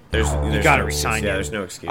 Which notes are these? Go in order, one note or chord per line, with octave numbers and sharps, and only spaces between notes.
D2